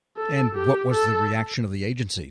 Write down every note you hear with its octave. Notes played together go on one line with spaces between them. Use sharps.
A4
G4
A4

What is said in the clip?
And what was the reaction of the agency?